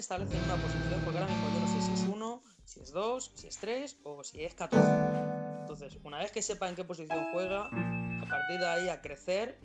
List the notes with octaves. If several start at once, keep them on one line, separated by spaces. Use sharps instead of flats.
G2 C#3
A#1 E2 C3 D#3 E4 C5
A2 F#3 D5 A5
D3 D#3 G3 A3 B3
E4 G#5 E7
A#2 F3
F#5 F#6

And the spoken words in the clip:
establece en una posición, porque ahora mismo yo no sé si es uno, si es dos, si es tres o si es 14. Entonces, una vez que sepa en qué posición juega, a partir de ahí a crecer